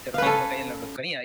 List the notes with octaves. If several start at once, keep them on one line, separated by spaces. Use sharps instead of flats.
C#4 A4 B4 F5